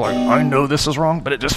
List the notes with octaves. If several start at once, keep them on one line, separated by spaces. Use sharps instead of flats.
B2 G3 B3 D#4 G4